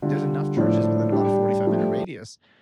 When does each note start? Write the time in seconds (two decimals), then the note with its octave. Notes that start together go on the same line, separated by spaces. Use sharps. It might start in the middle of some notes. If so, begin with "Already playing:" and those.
0.02 D3 G3 F4
0.57 A2 F3 D4
1.11 G3 D4 G4
1.67 F3 A3 D4 G4